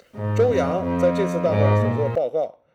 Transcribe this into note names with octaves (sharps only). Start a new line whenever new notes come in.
G#2
F2
F2
G#2
A#2